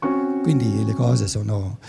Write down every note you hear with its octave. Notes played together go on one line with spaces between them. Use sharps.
C4 C#4 F#4 C#6